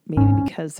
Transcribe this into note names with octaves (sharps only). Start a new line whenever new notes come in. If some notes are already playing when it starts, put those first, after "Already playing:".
G#2 C#4